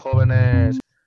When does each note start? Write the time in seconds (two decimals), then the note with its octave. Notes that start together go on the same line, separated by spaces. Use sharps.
0.13 G2 B2
0.33 G#2
0.52 F#2 C4